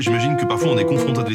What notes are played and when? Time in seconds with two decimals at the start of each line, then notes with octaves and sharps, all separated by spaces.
0.06 F4
0.61 E3
0.96 A#3